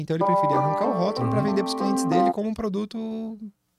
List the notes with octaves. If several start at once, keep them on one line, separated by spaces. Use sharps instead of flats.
G3
D4 G4 D5
A3
C4 G4
A3
C4 G4
F3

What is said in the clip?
Então ele preferia arrancar o rótulo uhum. para vender para os clientes dele como um produto